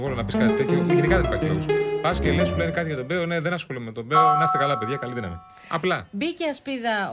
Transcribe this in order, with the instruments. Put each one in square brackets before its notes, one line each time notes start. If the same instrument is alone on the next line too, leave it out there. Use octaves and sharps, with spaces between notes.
[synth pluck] G1
A3
G#4
F3
F4
B1
E5
D#3
G#4
C#2
F2
D5
[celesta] F#5 C#6 E6